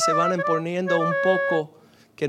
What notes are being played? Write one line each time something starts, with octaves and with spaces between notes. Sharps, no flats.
E5
D5
E5
C#5
D5
C#5
D5
C#5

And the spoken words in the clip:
se van imponiendo un poco que